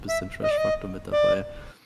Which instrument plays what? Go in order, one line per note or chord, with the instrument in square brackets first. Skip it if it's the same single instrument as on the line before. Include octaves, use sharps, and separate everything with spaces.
[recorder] E5
D#5
D5
D#5
D5